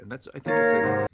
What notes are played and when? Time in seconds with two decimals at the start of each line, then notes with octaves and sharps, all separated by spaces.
0.46 D#3 A#3 A#4 C#5 F5 A6
0.83 G#2 C3 C5 F#5 G#6